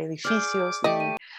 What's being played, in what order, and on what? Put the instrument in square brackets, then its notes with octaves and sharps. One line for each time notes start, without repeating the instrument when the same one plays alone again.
[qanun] G#4 D5 [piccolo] D6 [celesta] F6 G6
[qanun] A3 G4 D5 [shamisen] D#5
[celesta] D#7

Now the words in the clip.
edificios y